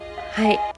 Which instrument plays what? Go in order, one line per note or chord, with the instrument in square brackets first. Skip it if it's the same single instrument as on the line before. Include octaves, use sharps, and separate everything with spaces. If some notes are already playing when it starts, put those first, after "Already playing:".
Already playing: [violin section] F4 G#4 D#5
[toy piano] F5
G#5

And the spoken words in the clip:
はい。